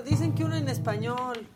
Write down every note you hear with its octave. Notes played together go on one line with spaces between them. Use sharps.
A2 C3 D#3 E3